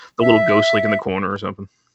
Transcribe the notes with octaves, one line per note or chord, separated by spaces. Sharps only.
E5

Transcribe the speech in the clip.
the little ghost like in the corner or something.